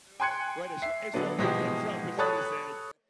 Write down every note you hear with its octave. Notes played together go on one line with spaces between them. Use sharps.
G5 G#5 C6 F#6 G#6 C#7
E5 C7
D3 F#3 B3 D4
G#2 B2 E3 F3 G#3 G4
A4 C#5 B5 D#6 F#6 A6